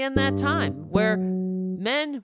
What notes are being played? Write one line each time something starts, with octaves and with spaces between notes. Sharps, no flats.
G2
F#3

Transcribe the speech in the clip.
in that time where men